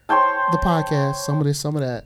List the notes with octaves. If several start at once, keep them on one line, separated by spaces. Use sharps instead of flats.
C5 C#5 G5 A5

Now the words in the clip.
the podcast. Some of this, some of that.